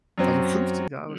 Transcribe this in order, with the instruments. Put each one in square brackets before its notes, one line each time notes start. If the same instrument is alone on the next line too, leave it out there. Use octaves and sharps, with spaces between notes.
[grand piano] F#2 F#3 C4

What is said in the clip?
also 15 Jahre Mhm.